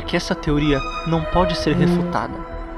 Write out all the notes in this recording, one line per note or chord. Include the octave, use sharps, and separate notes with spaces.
D#6
D#5
F3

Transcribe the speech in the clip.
que essa teoria não pode ser refutada,